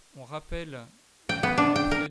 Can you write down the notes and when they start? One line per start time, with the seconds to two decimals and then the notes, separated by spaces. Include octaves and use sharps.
1.29 G5
1.43 B3
1.58 D4
1.76 G5
1.91 A#4